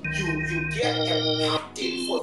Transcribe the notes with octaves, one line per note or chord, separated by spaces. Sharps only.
C2 D#3
A#2 D#4 A#4 D#5 G5
C4 F4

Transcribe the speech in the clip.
you you get a pardon for